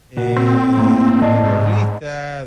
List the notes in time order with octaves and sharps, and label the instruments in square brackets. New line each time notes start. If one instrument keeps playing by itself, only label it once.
[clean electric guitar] A#2 F#4
[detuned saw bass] C4
[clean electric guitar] A2 A#3
[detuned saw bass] A2 [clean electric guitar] D5 D#5 A5
[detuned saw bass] G#2